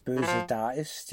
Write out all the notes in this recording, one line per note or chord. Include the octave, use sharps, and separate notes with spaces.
C#3
E3
F3